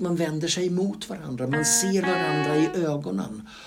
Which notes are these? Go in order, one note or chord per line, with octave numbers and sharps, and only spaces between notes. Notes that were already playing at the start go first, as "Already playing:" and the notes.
A#3
C#4 F#4